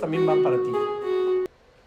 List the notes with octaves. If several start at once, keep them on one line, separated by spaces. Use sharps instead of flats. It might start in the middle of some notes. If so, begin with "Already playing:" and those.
F#4
G#4
F#4